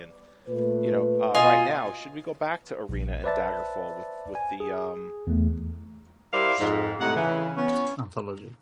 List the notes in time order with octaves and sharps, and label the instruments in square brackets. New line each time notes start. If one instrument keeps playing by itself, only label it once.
[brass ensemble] A#2 A3 B4
[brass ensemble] B2 [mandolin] F4 D#5 G#5
[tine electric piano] A#1
B4 C5 D5 E5 A5 A6
G#5
G#4
E2 A3
[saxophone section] G3 E4 A#4 C5 D5 F5
F2 G#2
A2 C3 G#3 D#4 F#5
C#3 E3
B3 C#4